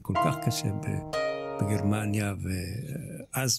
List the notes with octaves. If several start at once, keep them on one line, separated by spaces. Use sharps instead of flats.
D#3 E4 F5 C6
C#3 A#4 D#5